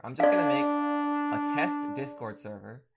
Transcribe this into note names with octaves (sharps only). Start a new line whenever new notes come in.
D4 D5 F5